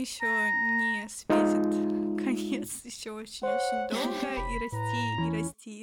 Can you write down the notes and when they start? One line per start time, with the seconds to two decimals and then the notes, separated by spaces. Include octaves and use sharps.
0.21 A#5
1.30 G#3 D#4 F4
3.43 C5 C#5 F#5
3.94 G4
4.37 F1 B5
4.72 A2 B4 A#5
5.18 E2 E3 C#4 E4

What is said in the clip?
еще не светит конец еще очень-очень долго, и расти, и расти,